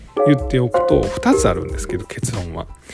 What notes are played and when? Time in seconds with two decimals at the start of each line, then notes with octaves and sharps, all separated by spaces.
0.17 D#4 G#4 C#5 F5
0.74 F4 C5 F5 C6
1.32 D#4 G4 A#4
1.89 F4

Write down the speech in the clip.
言っておくと2つあるんですけど結論は。